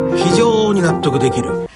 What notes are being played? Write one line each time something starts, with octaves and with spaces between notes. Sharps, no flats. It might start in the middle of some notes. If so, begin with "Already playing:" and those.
Already playing: F2 C3 D#3 A#4 C5
F4
G4
G2 D#3 A#4
F4
F2 F3 G4
G4
A#4
G4
A#4
G4
F3 A#4